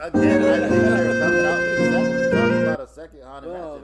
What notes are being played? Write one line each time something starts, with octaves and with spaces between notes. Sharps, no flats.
G#2 G3 A#3 D#4 G4 C5
C#5
C#5
C5
A#2 G#3 C4 F4 C5
F3 C4 F4
C#3 F3 A#3
A#2 F3 G#3 A#4
C5